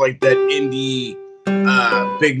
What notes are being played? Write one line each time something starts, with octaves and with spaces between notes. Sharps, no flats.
G4
G3
B4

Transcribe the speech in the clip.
like that indie, uh, big